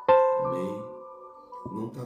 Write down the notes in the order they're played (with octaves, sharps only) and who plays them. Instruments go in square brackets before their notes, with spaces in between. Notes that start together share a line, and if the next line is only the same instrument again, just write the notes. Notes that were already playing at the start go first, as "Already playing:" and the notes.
[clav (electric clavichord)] C5 A5